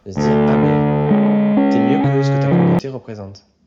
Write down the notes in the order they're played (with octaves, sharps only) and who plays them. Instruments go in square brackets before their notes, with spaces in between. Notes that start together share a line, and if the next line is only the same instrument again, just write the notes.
[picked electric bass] D2
D3
G#3
C#4
C#3
F3